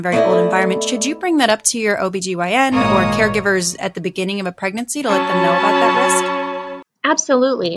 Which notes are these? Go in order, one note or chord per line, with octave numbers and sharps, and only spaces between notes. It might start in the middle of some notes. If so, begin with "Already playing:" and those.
A3 B3 E4 A4 D5 D#5
G#1 A#2 G#3 A#3 C#5 D#6
F#3 C#4 A5 B5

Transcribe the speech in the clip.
very old environment, should you bring that up to your OBGYN or caregivers at the beginning of a pregnancy to let them know about that risk? Absolutely.